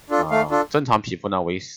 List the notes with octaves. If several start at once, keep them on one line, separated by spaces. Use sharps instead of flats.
D4 F4 A4
A3 F5
D4 F4 A4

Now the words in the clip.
那正常皮肤呢为